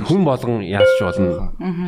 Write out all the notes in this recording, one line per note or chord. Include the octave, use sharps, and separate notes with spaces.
C5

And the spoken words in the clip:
Яг хүн болгон яаж ч болно.